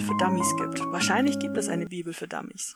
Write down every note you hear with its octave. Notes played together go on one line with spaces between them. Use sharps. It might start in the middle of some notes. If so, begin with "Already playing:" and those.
Already playing: G#2
C6
C#4 A#5
C6
E3
E6
C#4
C#6
G#2 F6
C#4
G#3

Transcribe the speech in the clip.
für Dummies gibt. Wahrscheinlich gibt es eine Bibel für Dummies.